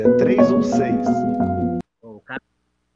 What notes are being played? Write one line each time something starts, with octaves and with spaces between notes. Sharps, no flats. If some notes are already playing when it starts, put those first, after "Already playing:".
B2 B4
G#3 B3
B2 C#5
G#3 B3
B2 F5
G#3 B3
B2 F5
G#3 B3
F#2 F5
F3 B3